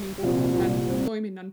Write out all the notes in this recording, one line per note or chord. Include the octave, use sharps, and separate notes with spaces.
C2 A#2 F3 C4 F4
C2 A#2 G3
G3 C4